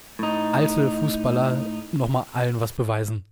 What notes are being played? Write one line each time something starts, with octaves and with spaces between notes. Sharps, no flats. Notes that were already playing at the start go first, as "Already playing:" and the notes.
A2 D#4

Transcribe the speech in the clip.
alte Fußballer nochmal allen was beweisen.